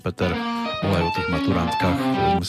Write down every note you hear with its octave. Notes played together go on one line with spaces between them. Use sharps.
B3
A#3
D#5
D#3
A5
A#4
C#4
A#2
A5
C#3
C3
G3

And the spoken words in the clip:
Peter bol aj o tých maturantkách, ktoré sme